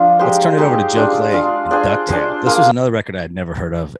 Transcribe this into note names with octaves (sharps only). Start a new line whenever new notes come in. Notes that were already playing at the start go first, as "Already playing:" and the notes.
Already playing: F3 D4 F4
G#3 D#4 G4 C5
G#3 D#4 G4 C5
G#3 D4 F4
G#3 D4 F4
D4 G#4 C5
D4 G#4 C5
A#3 F4 G#4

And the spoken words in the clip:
let's turn it over to Joe Clay and Ducktail. This was another record I had never heard of.